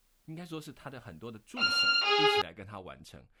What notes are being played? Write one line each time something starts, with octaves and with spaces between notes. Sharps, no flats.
F6
G#4